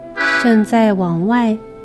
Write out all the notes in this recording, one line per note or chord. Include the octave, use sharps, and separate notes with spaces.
C#4 E4 G4 B4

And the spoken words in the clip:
正在往外